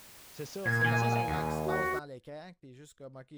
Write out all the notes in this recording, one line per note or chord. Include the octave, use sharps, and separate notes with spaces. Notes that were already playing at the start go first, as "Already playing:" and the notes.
A#2 G#6
A#2 G#5
D#2
F#4